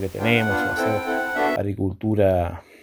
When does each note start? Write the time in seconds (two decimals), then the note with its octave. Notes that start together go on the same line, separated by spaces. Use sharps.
0.18 B3 D4 F4 G5
0.34 F#5
0.48 B3 D4 F4
0.77 C4 E4 A4 G5
1.05 C4 E4 A4 F#5
1.35 B3 D4 F#4 A4 E5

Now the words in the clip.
que tenemos o hacer agricultura